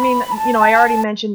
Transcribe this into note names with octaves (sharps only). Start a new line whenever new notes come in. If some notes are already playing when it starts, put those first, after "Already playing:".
Already playing: B5
A5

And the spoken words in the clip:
mean, you know, I already mentioned